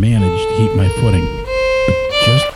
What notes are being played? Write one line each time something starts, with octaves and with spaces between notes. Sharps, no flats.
A4
A#4
C5
D5